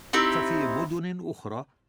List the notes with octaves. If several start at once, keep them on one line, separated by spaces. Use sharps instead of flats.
C4 D#4 E4 G4